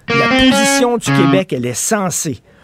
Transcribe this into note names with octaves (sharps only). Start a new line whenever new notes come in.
A#3
C4
C#4
C#3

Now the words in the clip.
La position du Québec, elle est censée